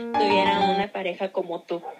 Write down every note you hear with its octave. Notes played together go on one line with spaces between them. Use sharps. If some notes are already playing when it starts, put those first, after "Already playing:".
Already playing: A#3
D4 G#5
F#3 A#5
A5
F#3
G5